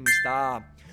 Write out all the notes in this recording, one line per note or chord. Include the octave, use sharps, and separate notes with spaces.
G6 A6 C7